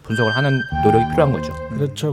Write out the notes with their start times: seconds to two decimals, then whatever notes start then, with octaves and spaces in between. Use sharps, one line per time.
0.12 G6
0.72 D#2 G5
1.18 C5